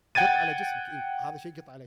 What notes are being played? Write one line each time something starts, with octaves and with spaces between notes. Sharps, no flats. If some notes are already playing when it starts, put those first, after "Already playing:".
F#5 G5 G#6 A6 D#7